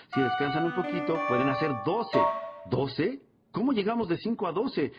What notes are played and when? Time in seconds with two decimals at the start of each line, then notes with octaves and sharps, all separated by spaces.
0.13 F#5 D6
0.64 B3
0.84 D4
1.15 D5 G5 C#6 A6
2.13 D5 E5 A#5 C#6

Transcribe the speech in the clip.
Si descansan un poquito, pueden hacer doce. ¿Doce? ¿Cómo llegamos de cinco a doce?